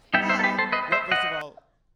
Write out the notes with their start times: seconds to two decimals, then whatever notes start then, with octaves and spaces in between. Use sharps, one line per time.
0.14 G3 B3 D#4 E5 G5
0.29 C5 E5
0.39 A4
0.44 G4 B4
0.58 A4 C5
0.72 B4 D#5
0.92 C5 E5
1.11 D#5 F#5